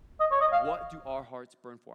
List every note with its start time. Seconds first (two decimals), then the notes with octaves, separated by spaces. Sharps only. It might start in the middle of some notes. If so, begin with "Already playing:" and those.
0.20 D#5
0.31 C#5
0.41 D#5
0.52 F5